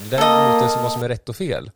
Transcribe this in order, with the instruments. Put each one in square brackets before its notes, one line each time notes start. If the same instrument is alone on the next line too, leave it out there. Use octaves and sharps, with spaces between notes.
[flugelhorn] A#3 [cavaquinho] A4 D#5